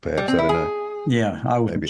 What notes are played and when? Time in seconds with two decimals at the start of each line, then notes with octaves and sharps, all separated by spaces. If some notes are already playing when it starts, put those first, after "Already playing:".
0.17 G3
0.28 C4
0.39 E4
0.49 G#4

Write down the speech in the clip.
Perhaps I don't know. Yeah, I wouldn't Maybe.